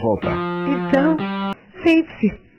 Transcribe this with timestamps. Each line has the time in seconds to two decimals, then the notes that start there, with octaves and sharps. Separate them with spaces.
0.24 F3
1.20 G3